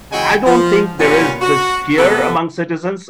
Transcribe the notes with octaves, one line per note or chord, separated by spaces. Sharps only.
C#3 E3 G#3 F#4 G5 G#5
F3
A#2 G3 B3 C#4 F4 B4
F#4
C3 B3 A4 B4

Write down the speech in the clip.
I don't think there is this fear among citizens.